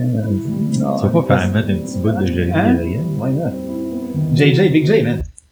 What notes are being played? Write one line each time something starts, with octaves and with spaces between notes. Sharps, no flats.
E4
G3
C4
C4
G3
A#2
G3
C4
A#2
G3
E4
G3
G3
G3
C4
E4
B3
D#3
F#3
B3
B3